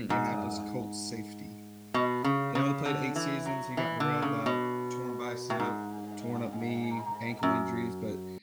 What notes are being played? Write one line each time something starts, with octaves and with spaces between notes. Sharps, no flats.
G#2
B2
C#3
C#3
D3
E3
F#3
E3
D3
C#3
B2
A2
G#2
F#2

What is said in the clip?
Indianapolis uh, Colts safety. He only played eight seasons. He got derailed by torn bicep, torn up knee, ankle injuries, but